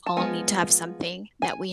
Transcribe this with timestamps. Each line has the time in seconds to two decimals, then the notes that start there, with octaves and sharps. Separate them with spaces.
0.06 A5
0.17 F3 G#3 B3 G#5
1.42 G#5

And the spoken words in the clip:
all need to have something that we